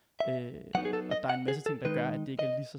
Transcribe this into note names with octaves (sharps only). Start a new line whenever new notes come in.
E5
F#3 B3 D#4 F#5
G#4
A4
D#5
F#5
G#4
A4
D#3 G#3 D#4 B4
D#5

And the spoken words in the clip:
Øh, og der er en masse ting, der gør, at det ikke er lige så